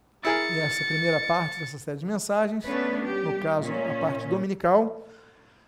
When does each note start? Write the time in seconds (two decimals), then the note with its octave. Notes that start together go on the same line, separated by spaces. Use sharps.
0.25 E4 G#4 A#4 A6 C#7
2.65 A3 B3 C#4 D4 B4
3.04 G3 G4
3.59 A#2 C#4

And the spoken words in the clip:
e essa primeira parte dessa série de mensagens, no caso a parte dominical,